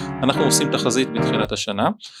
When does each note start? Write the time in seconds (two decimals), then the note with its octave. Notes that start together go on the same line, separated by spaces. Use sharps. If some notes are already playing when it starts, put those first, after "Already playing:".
Already playing: D2 C#3 F#3
0.34 D#3 G3 A#3
1.17 C3 D#3 G3 A#3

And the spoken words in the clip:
אנחנו עושים תחזית בתחילת השנה